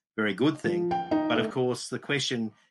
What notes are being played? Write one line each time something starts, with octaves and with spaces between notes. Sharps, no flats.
F3
G5
D#4
A3